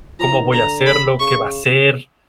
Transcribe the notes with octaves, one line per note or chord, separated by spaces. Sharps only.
F3 A#5
E3
D#3
D3 A#5
B5
C#3 C#6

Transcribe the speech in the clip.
cómo voy a hacerlo, qué va a ser,